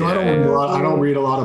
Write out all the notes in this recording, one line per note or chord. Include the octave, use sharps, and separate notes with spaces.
A#3
F#3